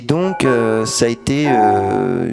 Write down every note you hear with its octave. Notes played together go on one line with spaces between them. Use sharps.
C5 G#5
E4 G4 C5 C#5 C#6
D4 D#4 F4 C#5 F#5 A5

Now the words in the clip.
donc, euh, ça a été, euh,